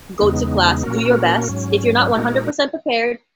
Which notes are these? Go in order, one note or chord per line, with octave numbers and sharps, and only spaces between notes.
E2 C#3 G#3 B3 D#4
A#2 A#3 C#4 F#4 A#4
G#2 F#3 C#4
A#2 G#3 D#4 F#4 A#4